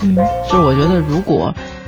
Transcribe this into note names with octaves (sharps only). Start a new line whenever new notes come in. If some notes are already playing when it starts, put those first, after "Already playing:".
C5 F5 C6
C5 A5 D6
F4 C5 A5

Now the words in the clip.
嗯，就是我觉得如果